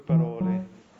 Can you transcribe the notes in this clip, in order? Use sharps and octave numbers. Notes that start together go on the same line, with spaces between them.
E3
F#3